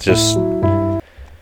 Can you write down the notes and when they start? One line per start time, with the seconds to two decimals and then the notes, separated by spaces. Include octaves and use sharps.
0.08 A2 E4
0.36 F#3
0.62 G2 E4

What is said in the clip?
just